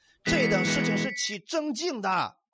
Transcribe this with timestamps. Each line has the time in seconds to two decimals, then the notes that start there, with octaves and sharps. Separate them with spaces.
0.26 E3 G#3 B3 B6
0.37 C#7
0.55 C#7
0.65 E3 G#3 B3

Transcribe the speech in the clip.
这等事情是起争竞的，